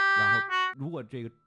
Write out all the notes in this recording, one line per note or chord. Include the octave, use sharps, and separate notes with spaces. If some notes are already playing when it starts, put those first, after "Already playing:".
Already playing: G4
F#4